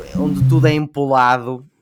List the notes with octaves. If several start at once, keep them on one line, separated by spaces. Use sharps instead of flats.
F#3 C#4
C3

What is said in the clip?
onde tudo é empolado.